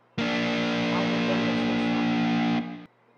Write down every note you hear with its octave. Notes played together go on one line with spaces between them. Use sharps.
A#3 D4